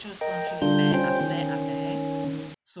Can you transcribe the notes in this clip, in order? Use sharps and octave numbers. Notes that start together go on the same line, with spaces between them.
A#4 D#5 G5
D3 G3 D4 F4 G6
C#4 C5 G5
D#3 C#4